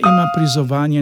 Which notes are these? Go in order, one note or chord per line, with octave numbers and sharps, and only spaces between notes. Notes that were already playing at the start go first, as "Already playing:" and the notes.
F5 D#6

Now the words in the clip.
има призование